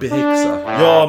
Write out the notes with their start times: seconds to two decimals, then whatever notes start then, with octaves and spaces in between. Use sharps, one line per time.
0.11 D4
0.65 A2